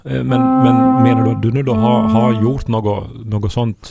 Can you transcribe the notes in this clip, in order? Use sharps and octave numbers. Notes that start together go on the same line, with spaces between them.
C4
A3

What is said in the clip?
Eh, Men, men menar du att du nu då har, har gjort något, något sånt